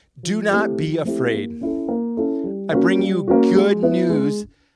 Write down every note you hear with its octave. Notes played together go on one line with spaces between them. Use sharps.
F3
A3 C4 E4 G4
F3
A3 C4 E4 G4
A#3
C#4 E4 A4
A#3
C#4 E4 A4
G3
A#3 C#4 F#4
G3
A#3 C#4 F#4
G#3
B3 E4
G#3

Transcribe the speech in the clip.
Do not be afraid. I bring you good news